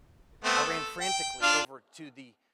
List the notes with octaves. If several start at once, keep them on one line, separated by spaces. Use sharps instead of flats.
A3 B3 C4
A4
G5
D4 F4 F5